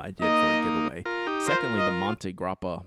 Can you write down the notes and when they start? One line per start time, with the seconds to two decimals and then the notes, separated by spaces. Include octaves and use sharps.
0.22 A#3 D#4 D#5
1.05 F4 A#4
1.27 D#4 G4
1.47 F4 A#4 C5
1.78 D#5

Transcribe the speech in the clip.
I did for a giveaway. Secondly, the Montegrappa